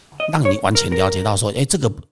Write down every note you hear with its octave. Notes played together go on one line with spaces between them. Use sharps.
D#5
C#5
A#4
A#4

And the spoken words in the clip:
让你完全了解到说，哎，这个